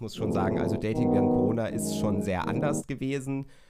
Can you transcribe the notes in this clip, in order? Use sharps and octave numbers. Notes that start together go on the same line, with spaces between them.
E2 C3 F3 A3
D#3 F#3 B3
F#2 D#3 G#3
G#2 D#3 G3 A#3